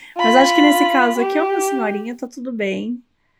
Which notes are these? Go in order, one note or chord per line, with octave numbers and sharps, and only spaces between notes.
F4 B5
G4